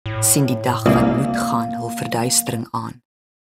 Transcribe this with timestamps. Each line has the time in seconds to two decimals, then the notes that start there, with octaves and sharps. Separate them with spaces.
0.06 A2
0.86 C2 A#3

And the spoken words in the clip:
sien die dag wat moet gaan hul verduistering aan